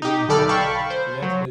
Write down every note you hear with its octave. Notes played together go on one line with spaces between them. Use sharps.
D#4 G4
B1 D3 A4 D5 B5 F6
F5 G5 A5 B5 C#6
C5
F#3